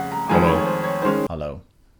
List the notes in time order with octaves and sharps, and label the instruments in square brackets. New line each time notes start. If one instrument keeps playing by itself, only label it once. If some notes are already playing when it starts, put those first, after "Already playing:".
Already playing: [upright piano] F2 C#3 F#5
A#5
F2 D#3 G#3 G#5
C#5
C#5
C5
C#5
D#3 G#3 C#4 C5